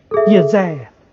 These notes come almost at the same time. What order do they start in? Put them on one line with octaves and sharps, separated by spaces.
A4 G#4 E5